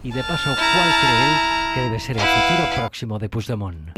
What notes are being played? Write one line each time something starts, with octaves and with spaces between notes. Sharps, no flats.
A5 F6
E4 A#5
E4 B4 F5 F#5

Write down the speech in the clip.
Y de paso, ¿cuál cree él que debe ser el futuro próximo de Puigdemont?